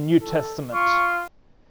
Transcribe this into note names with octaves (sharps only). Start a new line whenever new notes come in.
A4
F4 C#6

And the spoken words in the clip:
New Testament,